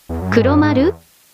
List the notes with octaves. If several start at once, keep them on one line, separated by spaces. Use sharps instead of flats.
E2
F#2
G#2
F#2
G#2
E2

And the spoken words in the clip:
黒丸